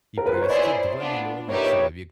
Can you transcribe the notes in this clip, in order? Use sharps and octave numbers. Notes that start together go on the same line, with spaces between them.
A#4
B4
C5
C#5
E4 G#4 C5 D5
B3 D4 F4
A#3 D#4 G4 B4 C#5 E5
C#5